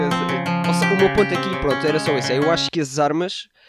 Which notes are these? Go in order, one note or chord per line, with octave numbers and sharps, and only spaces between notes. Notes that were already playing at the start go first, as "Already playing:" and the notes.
Already playing: F3
C4
C#3
F3
F3
G4
C#3
G4
C4
C#3
C#4
G#3
C#3
C#3
C#4